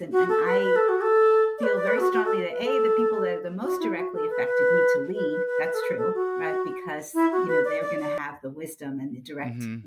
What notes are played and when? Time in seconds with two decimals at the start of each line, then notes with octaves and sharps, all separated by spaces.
0.12 F#4
0.29 A4
0.46 B4
0.62 B4
0.76 A4
0.89 F#4
1.01 A4
1.58 D5
1.63 B4
1.76 D5
1.87 B4
1.96 A4
2.00 F#4
2.12 F#4
2.25 A4
2.51 B4
2.64 A4
3.63 F#4
3.80 E4
3.96 F#4
4.14 A4
4.30 B4
4.46 B4
5.14 B4
5.31 B4
5.47 B4
5.64 B4
5.74 A4
5.80 B4
5.97 A4
6.15 F#4
7.14 E4
7.32 F#4
7.47 B4
7.65 D5
7.82 D5
7.99 D5